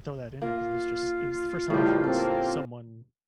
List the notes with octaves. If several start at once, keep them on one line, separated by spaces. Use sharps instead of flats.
A#3 F4
B1 A2 C#3 F3 G3 G4
A#3 C4 A4